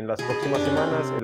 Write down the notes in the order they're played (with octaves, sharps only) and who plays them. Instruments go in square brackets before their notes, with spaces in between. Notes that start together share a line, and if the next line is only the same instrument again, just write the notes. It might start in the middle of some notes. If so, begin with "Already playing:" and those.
[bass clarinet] B2 [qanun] G#4
[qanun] G#4
G4
[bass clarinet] F#2 [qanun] D4
[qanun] C#4
C4
[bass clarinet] C3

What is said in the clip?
en las próximas semanas, el